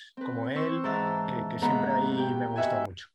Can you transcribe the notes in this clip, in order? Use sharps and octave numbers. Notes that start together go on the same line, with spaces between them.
C4 B4
C4 C5 C#6 E6
G#2 E3 E4 A5 A#5 E6
D#2 G#2 B3 A#5 B5
G4 G5
F#4 B4 D#5 E5 F#5 G#5